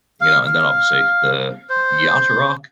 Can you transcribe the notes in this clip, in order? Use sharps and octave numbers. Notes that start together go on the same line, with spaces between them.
F5
F5
C5